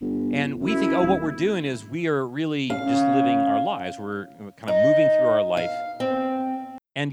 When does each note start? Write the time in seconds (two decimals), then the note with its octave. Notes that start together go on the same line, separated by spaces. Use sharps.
0.01 G1
0.61 F#2 E4
1.01 D#1
2.70 C#4 F5
4.68 D#4
5.57 F5
6.00 C4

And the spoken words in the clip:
And we think, oh, what we're doing is we are really just living our lives. We're kind of moving through our life. And